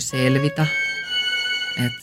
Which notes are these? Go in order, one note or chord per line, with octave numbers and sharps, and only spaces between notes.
C#5
G6 C#7
F#6 C#7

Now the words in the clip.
selvitä. Että